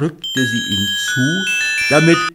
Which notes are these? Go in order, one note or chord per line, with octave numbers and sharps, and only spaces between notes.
G7
G#6
G7
G7
G7
F#6
E7
A6
D7
F#6
D#6